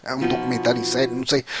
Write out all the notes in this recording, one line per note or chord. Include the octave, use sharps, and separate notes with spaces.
B2 F3 B3 D#4